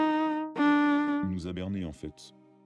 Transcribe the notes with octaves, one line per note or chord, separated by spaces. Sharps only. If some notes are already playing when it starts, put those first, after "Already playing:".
Already playing: D#4
D4